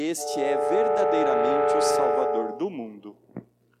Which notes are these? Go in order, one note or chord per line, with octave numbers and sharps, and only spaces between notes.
G#4 A4 D5 F#5